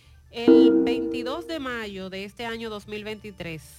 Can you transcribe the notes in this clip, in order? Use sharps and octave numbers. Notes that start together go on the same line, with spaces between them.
C4 E4 A#4